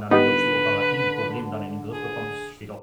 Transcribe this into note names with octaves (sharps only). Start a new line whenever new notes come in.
D3 G3 B3 D#4 B4
G#4